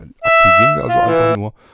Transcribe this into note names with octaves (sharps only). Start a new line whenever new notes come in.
E5
F4
E3